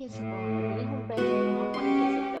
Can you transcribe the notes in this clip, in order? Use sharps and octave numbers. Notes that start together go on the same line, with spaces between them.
A2
G#3 B3 F#4
C#4 G4 C6